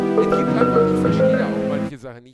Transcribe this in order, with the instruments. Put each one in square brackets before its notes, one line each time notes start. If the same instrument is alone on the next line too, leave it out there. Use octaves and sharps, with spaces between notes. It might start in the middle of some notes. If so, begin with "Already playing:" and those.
Already playing: [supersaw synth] D#3 G3 B3 E4 G4
[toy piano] A4
B4
[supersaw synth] F2 C#3 F#3 B3 D#4
[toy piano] B4
A#4
[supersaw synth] A2 E3 G#3 C4 [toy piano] B4
[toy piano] C5
C#5